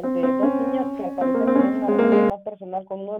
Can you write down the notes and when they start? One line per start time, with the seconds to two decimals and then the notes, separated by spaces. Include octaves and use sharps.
0.03 C4
0.23 C4
0.43 C#4
1.21 C4
1.34 A#3
1.47 C4
1.55 C#4
1.60 C4
1.88 G#3
1.99 A#3
2.12 G#3